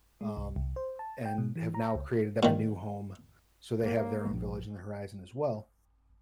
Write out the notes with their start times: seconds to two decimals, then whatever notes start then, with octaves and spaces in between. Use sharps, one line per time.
0.21 G#3
0.37 C2
0.56 C2
0.76 C5
0.99 A5
1.26 G5
1.38 B2
1.56 E3
1.74 A#5
1.95 C#2
2.43 A#2 D#3
3.84 A#3
4.31 A#1